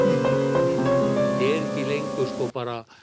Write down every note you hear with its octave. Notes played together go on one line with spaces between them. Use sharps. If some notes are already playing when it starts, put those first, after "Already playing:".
Already playing: C#3 F#3 B4 C5
A#3
C5
C#3
F3 C5
C3
C#5
G#3
D5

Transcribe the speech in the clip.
Mhm, Þetta er ekki lengur sko bara